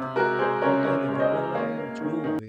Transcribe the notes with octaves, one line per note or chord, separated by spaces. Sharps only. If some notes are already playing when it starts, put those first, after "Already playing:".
Already playing: C3
G#3 F#4 A#4
G#3 G#4 C5
C#3 A#4 C#5
C#3 A#4 C#5
G#3
C#5
C5 D#5
G#3
A#3 C#5 F5
A#3
D#3
D#3